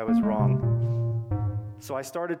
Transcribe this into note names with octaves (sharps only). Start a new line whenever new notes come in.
A#3
G#3
C3
A#2
G#2